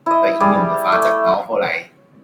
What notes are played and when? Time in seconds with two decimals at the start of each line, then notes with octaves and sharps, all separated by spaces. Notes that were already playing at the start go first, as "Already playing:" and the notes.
0.06 E4 D#5
0.40 G3 G#4 D5
0.92 A3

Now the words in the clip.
的应用的发展，然后后来